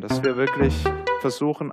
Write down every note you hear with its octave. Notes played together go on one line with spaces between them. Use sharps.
C3
F6
B4
D#2
G4
B4